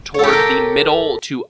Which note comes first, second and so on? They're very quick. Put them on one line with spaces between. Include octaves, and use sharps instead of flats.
C#5 A4 G4 A#4 G5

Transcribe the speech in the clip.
toward the middle to